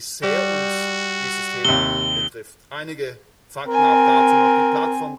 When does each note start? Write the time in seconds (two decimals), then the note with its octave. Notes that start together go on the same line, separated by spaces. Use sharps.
0.23 G3 F#4
1.65 D#2 C3 G7
3.68 C4 A#4 G#5